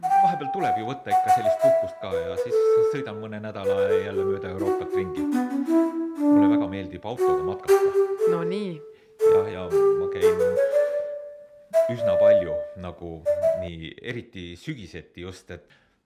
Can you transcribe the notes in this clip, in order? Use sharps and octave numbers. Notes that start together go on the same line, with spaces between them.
F#5
G5
F#5
F#5
F#5
E5
E5
B4
B4
A4
B4
B4
A4
G4
E4
F#4
F#4
D4
B3
C#4
E4
D4
F#4
G4
G4
A4
A4
G4
A4
B4
C#5
D5
E5
D5
D5
E5